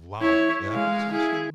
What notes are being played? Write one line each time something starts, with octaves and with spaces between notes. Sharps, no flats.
E4 C#5
G#3 F5
E4 G#4